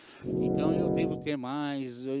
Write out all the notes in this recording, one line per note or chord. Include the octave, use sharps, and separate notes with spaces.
F#1 D2 B2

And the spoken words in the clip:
Então eu devo ter mais,